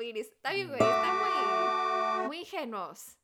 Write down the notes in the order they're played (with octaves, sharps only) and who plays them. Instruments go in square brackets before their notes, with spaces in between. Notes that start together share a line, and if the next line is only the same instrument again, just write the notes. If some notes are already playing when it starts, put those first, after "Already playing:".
[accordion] A3 F#4 [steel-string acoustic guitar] E5 [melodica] D6